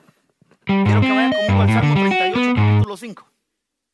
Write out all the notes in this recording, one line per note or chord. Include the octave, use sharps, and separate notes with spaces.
G3
G#2
C4
D#5
G2
A2
D3
G3
F#4
B3
G#2